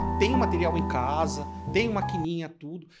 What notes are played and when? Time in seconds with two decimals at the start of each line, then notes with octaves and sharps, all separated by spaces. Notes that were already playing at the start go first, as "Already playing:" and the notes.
Already playing: E2 G3 A5 A#5
0.34 G3 A5
0.77 G3
1.23 G3
1.67 C2
2.02 G#5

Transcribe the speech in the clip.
Tenho material em casa, tenho maquininha, tudo.